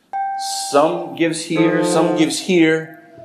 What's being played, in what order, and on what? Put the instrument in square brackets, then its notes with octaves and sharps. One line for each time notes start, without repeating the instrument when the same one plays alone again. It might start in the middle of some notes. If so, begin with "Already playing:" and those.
[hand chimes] G5
[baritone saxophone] F3 [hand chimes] D#4 A4 D#6